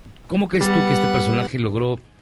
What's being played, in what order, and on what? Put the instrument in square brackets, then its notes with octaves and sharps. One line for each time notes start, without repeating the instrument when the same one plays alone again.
[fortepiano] G3 [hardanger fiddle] B3 F#5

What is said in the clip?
cómo crees tú que este personaje logró